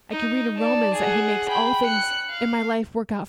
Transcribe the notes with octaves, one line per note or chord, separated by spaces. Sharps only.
D#4
D5 A5
G#4 F#5
G5 B5
F#6 C#7
F5